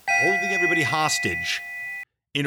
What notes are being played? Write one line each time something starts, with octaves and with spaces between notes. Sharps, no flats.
F5 G5 B6 D#7